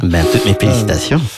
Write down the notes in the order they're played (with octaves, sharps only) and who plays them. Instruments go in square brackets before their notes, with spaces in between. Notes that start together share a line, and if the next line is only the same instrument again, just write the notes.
[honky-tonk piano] D#4 F#4 G4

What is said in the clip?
Ben, toutes mes félicitations.